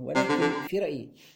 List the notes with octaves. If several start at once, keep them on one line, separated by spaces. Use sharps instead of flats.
C3
D3
D3